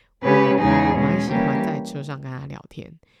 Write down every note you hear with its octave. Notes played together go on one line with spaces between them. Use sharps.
C#3 G#3 C#4 G4 B4
E2 C#3 G#3 D#4 G#4
B2 G#3 C#4
E3 G3 A#3 C#4 G4